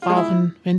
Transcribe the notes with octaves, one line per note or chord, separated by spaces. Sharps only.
F4
G#3
E4